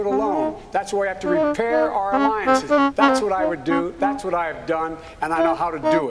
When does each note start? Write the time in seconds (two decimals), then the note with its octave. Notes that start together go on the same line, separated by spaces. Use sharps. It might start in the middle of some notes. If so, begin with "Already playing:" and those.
0.10 C4
0.18 C#4
0.26 D4
0.34 D#4
1.25 D4
1.34 D#4
1.43 D4
1.71 D#4
2.13 C4
2.17 C#4
2.47 C4
2.71 D4
2.78 C#4
3.01 C#4
3.09 C4
3.39 D#4
3.70 C#4
4.00 C#4
5.38 E4
5.84 D#4